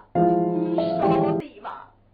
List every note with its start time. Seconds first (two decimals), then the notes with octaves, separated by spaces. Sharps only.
0.15 F3 G#3 E4 F4 F5
0.78 E5
0.91 F5
1.02 F3 G#3 E4 G4 G5